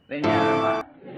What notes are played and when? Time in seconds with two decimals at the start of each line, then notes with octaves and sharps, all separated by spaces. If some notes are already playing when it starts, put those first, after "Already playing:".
0.24 A2 D3 F3 A3 A4 E5 D6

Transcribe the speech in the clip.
င်ညာဓမ္မ